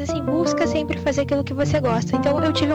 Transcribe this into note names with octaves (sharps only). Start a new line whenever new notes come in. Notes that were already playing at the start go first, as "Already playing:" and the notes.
Already playing: F2
E4 E5
C3
C4 C5
G3
D4 D5
F2 A#3 A#4
F2
C3
G2
D3
F3
G2 C4 C5
G2 E4 E5
C5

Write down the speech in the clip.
assim, busca sempre fazer aquilo que você gosta. Então, eu tive